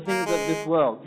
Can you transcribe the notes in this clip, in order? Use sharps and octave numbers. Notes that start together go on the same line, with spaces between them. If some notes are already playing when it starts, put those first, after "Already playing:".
A#3
G#3